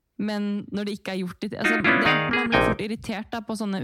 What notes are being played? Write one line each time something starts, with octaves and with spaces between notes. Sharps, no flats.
D#4 F4 F#4
B3 C#4 D4 E4 F4
D#3 D#4 G#4 D5 F5 F#5
A#3 G#4
A#1 C3 D#4 G5 G#5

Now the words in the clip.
Men når det ikke er gjort altså, ja, Man ble fort irritert da, på sånne